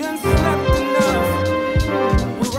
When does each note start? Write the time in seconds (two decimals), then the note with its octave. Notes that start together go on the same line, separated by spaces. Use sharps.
0.23 F2 C3 G3 G4
0.65 C5
1.05 G2 F3
1.87 G2 G3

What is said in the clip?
done slept enough. We're